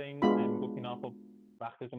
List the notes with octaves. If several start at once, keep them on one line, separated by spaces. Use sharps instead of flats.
G#3 B3 D4 F4 F#4 B5